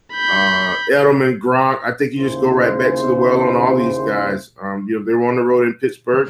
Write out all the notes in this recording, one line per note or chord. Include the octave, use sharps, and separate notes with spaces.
B5 G6
D#2 C#3 A#3 E4 G#4 C5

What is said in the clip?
uh, Edelman, Gronk. I think you just go right back to the well on all these guys. Um, you know they were on the road in Pittsburgh.